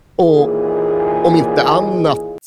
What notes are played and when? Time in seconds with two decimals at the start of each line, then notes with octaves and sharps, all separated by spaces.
0.23 D#2 A#2 E3 G#4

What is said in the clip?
Och om inte annat